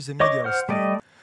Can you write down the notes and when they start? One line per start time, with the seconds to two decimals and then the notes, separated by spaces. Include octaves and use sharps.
0.20 C#5 D#5 C#6 D6
0.44 C5 F#5 F6
0.69 G3 A3 D5 D#5